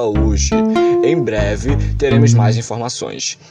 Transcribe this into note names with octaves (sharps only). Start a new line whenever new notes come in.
C#2
A3
F4
A1
G#1
A#2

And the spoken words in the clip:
hoje. Em breve teremos mais informações.